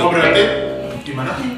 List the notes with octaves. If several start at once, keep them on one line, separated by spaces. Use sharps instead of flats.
C2 C#4 E4 G#4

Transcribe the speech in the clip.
Oh berarti gimana?